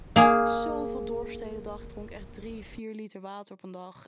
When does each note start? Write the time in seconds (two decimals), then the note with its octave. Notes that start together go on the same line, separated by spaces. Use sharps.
0.16 A#3 G#4